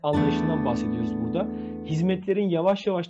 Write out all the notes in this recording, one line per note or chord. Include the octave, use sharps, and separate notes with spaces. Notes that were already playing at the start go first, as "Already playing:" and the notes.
E2 A3 B3 D4 A5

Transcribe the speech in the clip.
anlayışından bahsediyoruz burada. Hizmetlerin yavaş yavaş